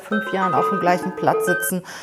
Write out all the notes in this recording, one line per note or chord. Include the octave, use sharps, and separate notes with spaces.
C#5 E6
F#4
F#4 D#6
B5
A4 D#6
C#5
D#4
D#4
A4
A4
C#5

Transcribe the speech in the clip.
fünf Jahren auf dem gleichen Platz sitzen,